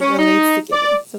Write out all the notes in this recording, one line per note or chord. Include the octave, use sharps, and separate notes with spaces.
C#4
D#4
D5